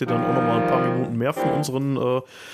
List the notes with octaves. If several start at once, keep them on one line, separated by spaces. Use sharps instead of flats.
D#3 F3 G3
E3 F3 A#3 C4 D4 G4